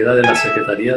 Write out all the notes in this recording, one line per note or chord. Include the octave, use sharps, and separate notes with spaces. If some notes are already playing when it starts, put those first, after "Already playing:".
G#5
A4
E5